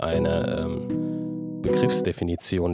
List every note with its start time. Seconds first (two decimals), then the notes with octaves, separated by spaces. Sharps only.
0.12 B2 G3 B3 F#4 B4
0.90 E3 B3 D#4
1.68 D#3 G3 C4 F#4 B4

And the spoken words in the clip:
eine ähm, Begriffsdefinition